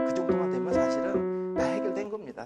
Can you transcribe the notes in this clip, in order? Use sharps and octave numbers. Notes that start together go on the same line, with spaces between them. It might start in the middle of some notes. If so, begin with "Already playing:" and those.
Already playing: C4 E4
F#3
C4 E4
F#3
C4 E4